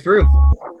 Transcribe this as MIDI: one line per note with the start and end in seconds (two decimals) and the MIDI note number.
0.21 0.52 37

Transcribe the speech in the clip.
through.